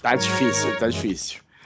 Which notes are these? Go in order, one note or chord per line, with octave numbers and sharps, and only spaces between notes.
G#2 F#3 A#4 C#5
G#2 D#3 G#3
F#2 E3 G#3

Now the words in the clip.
Tá difícil, tá difícil.